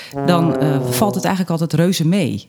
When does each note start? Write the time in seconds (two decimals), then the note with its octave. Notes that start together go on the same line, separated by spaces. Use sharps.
0.14 C#3
0.47 C3
0.79 B2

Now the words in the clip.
dan valt het eigenlijk altijd reuze mee.